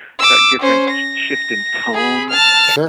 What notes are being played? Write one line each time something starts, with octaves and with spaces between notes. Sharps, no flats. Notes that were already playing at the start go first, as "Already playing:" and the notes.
D6 E6
C#4 C5
A#6
G#4 B5
A5 F6